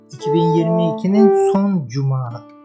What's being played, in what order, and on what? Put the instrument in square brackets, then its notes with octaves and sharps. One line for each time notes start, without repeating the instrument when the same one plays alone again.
[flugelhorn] A4
A3
G4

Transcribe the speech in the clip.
2022'nin son cuma